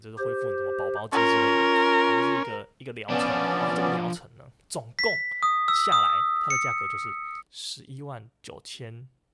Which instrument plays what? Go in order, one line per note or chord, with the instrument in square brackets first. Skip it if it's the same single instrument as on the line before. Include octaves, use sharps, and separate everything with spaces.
[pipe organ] G4 C5
[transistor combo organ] C#4 [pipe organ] F4 [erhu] A#4
[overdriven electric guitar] F3 D4 [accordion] B3 C#4 D5
[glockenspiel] B6
D#6
E6
D#6
C#7